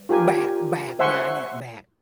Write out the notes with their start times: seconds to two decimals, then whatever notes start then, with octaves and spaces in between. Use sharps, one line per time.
0.09 F4 G4 A#4 G#5
0.99 C5 E5 F#5 G#5 C6 C#6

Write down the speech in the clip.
แบกแบกมาเนี่ย แบก